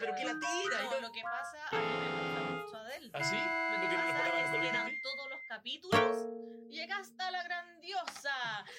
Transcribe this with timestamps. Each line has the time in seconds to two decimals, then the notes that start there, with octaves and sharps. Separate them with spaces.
0.01 D5 F#5
0.22 D#4 D#6 G6
0.41 F5 B5 C#6 G6
0.65 D#6 E6 F#6 G6 A#6 B6
0.84 A#5
1.23 F5 C6 D6 F6 G#6
1.73 D3 E3 C4 G#4 A4 F5
3.20 E4 F#5 C7
5.92 A#3 A4 C#5 E5 G5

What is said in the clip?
¿pero no, qué no. la tira? No, lo que pasa, a mí me gusta mucho Adele. ¿Así? Lo que pasa es que eran todos los capítulos. Llega hasta la grandiosa